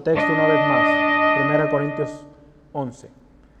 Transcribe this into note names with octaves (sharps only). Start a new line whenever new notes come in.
D4 D#5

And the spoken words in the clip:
texto una vez más, 1 Corintios 11.